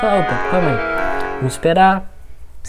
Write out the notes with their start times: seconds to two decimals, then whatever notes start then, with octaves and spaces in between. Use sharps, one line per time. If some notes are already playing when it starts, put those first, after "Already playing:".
Already playing: B3
0.10 G#3
0.26 F#2
0.44 C#3
0.61 A#3
0.77 E3
0.95 F#2
1.12 C#3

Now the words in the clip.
falar, opa, calma aí, vamos esperar. O